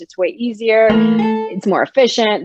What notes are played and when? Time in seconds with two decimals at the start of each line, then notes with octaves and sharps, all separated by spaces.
0.90 E3 A3 A#3
1.19 G#4 A4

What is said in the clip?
It's way easier. It's more efficient.